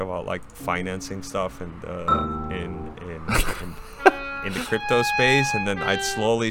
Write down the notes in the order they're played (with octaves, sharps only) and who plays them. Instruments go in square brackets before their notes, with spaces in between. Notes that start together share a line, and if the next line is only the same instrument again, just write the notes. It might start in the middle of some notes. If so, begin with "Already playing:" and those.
[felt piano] C#3
[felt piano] D#2 E4 [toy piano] E6
[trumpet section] C#4
G#5
G4